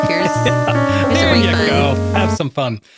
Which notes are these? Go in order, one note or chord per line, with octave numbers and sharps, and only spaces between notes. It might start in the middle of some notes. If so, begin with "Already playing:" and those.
Already playing: D4 D#4
D4
A#2
B2 D4
A#2
C#4
G2
C4
F#2
F2
F#2 A#3
G#3
F#2
G#3
A3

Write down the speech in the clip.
Here's, yeah. here's there a refund. you go. Have some fun.